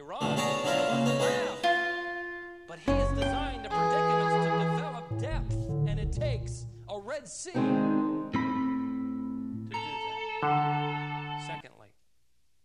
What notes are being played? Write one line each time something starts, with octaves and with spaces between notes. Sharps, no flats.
B1 F2 D3 A3
B3 G#4 C#5 D5 A5 A#5
D3 F#3 D4 E4 F4 A#4
C#3 A#3
B3 D#4 C#5
G#3 D#4 E4 B4 D#5
F4
F#1 C#4
G5
E3 G#4
A2
F1
A2
D3
D1
C2
A#2
D#3 G#3 C4 D4 D#4
A2 C4 B5
A4 A#5
D3 F#5